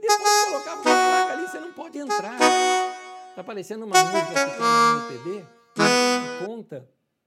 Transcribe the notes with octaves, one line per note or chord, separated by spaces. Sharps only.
G#4
G#4
B3 D#4 F#4
G#4
B3 D#4 F#4
F#4
E4
C#4
A#3
E3 G#3 B3